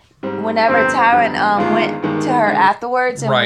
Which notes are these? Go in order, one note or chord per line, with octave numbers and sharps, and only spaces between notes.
G#2 G3 C4
G1 F2 D3 G3 C4
G1 F2 D3 G3
G1 G2 D#3 G#3 D4 F4
G1 G2 D#3 G#3 D4
D3 G#3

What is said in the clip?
whenever Tyron um went to her afterwards and Right.